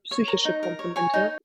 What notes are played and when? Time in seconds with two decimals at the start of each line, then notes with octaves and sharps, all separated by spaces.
0.11 C#5
0.28 A#4
0.45 D#4
0.63 A#4
0.79 C#5
0.96 C#5 G#5
1.14 D#4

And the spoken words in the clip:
psychische Komponente.